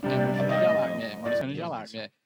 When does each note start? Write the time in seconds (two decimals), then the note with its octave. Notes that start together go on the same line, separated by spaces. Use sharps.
0.03 C3 G3 D4 D5
0.18 D5
0.34 D5
0.49 D#5
1.25 A2 D5